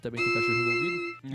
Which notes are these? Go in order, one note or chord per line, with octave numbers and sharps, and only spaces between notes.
F4 E6 C7